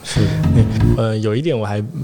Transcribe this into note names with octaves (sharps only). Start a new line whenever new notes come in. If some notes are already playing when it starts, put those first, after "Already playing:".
D#3
F1
A2
A#1